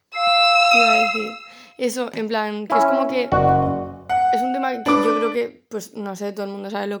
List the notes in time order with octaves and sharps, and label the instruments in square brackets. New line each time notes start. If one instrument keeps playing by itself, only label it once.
[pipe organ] F5 [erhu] E6
[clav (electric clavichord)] C#4 E4
[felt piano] F#1 D5 [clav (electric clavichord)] F#4
[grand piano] F#5
D4 B4 D6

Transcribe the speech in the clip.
¿Qué iba a decir? Eso, en plan, que es como que es un tema que yo creo que, pues, no sé, todo el mundo sabe lo